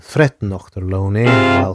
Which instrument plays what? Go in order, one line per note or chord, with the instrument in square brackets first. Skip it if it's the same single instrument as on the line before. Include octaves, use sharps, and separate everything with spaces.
[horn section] C3 [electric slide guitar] C4 G#4 [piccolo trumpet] F4 [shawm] F5